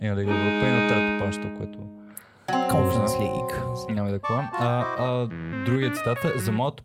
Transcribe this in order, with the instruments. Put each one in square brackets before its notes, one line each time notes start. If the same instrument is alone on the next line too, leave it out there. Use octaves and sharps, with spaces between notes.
[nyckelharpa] G#3 D#4
[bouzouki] F#3 C4
[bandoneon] D5 A5 C#6 D6
G5 A5
F4 F#4 A5
G5
E4 F#4 C5 D#5 D6
A2 D#5
[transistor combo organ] E2
C4
D4
D#5
C#5
F#3